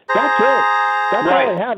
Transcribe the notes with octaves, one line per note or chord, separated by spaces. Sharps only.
G#4 C5 A#5